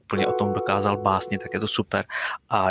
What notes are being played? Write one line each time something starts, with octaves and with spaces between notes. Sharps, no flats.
F4 F#4 A4 B4 F#5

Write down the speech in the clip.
úplně o tom dokázal básnit, tak je to super. A